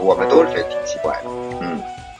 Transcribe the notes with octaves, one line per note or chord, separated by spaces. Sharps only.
B2 B4 C#5
C#5
D5
D5
E5
B5
B2
G5
G5
F#5